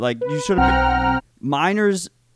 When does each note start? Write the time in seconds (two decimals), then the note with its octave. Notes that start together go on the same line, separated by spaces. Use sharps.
0.21 B4
0.57 B1 C4 F#5 G5 A#5 F6